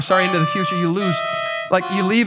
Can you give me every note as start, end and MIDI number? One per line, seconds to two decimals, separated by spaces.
0.10 0.30 73
0.10 0.30 74
0.10 0.30 79
0.35 0.86 74
1.01 1.68 75
1.01 1.68 76
1.79 2.09 65
1.79 2.09 66